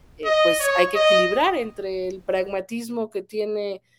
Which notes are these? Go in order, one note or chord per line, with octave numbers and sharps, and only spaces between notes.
D#5
C#5
D#5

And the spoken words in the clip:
eh, pues hay que equilibrar entre el pragmatismo que tiene